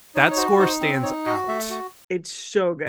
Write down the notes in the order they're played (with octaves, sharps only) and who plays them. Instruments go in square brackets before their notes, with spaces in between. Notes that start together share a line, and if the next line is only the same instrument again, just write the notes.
[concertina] D#4 C#5
C#5
F#4 C5
D#4 C5
C4
D#4 C#5
F#4 D#5
A3 E5
F#4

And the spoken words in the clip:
That score stands out It's so good.